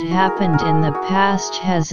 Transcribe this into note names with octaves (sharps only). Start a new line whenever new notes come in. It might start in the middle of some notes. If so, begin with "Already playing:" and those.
Already playing: E4 B4
F#4
G#4
A#4
G#4
F#4
A#4
G#4
F#4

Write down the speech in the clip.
happened in the past has